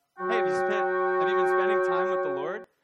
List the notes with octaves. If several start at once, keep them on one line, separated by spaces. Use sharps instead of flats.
F#3 F#4 G5